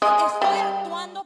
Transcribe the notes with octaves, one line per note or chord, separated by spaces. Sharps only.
G#3 G#4 D#5
G3 G4